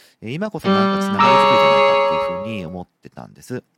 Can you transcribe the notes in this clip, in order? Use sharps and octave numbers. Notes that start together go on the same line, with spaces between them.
G3
G#4 C#5 A#5 D6 E6